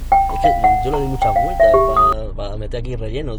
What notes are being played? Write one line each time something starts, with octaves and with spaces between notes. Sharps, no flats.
G5
B5
F5
F#5
A#5
G5
F5
E5
G4
D#6